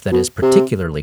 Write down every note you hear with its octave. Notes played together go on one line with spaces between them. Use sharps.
B2
C3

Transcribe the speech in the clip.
that is particularly